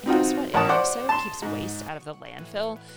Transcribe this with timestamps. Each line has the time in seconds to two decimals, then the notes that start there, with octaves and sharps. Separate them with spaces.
0.06 C4 D#4 F4 F#4
0.54 A1 A#4 F#5 A5 D#6
0.69 C5 D5 F#5
1.09 A5 C6
1.42 G#2